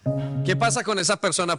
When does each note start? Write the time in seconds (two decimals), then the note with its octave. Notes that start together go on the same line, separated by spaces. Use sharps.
0.06 C#3 D#5
0.36 C#3